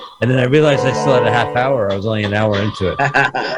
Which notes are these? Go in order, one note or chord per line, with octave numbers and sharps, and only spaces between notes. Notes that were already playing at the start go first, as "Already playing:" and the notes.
D3 A3 B4 C5 F#5 A#5